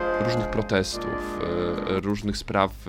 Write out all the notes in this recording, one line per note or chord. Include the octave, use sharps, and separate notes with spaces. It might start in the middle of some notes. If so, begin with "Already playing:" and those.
Already playing: F3 G#3 D4 C5
A#2 G#3 D4 D5
D5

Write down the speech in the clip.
różnych protestów, różnych spraw